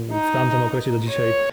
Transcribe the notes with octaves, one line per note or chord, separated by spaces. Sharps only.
D#4
C#5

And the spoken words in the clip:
w tamtym okresie do dzisiaj,